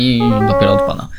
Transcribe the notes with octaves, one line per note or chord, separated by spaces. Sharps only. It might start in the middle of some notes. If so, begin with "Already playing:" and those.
G#4
C4
G4
C#4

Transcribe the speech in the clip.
i dopiero odpada.